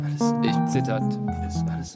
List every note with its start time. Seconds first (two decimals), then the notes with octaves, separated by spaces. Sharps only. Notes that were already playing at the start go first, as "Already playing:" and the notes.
Already playing: D3
0.21 A#3
0.48 E3 G5
0.75 C3
1.01 G#3
1.28 E2 F#5
1.55 E3